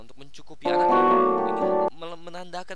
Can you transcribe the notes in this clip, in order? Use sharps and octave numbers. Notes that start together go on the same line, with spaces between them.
F3 D4
B3 E4 F#4 A#4
F#3 A3 A#3
G4
F#3 D4 D5